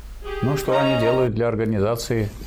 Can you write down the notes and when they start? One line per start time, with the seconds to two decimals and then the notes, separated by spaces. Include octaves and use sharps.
0.24 G4 G#4
0.68 C#4 D#4 D#5 A#5